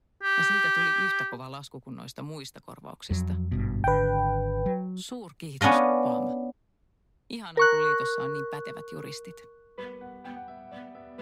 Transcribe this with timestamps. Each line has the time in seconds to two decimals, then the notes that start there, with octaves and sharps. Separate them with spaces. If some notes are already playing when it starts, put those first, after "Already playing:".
0.23 G4
3.10 F2 F#3
3.52 G#1 G2 B2
3.84 G#1 D3 B4 G5
4.66 F#3
5.61 B3 C#4 D4 D#5 F5
7.57 A#4 C#6 F#6